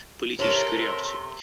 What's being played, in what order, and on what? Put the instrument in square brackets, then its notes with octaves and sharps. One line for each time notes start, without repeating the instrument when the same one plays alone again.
[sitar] C3 A3 [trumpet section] A#4 [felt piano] C#5 [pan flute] C6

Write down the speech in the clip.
политической реакции.